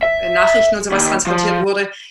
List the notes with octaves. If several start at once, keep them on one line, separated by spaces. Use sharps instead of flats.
E5
D#2
F3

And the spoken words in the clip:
Nachrichten und sowas transportiert wurde,